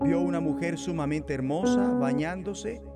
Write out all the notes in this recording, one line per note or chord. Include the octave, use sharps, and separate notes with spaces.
C#4
B3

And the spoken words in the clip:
Vio una mujer sumamente hermosa bañándose.